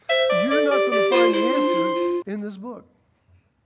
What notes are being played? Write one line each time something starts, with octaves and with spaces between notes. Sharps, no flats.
C5 E5
D5
A4 D5
G4 D5
G4 D5
F4 C5
E4 C5
D4
F4
E4
F4